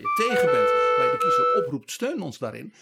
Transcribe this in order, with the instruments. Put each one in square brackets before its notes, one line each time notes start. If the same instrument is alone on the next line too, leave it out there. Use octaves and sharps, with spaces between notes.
[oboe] D6
[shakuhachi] B4 [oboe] F#5
[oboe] A4
[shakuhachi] B4 [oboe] E6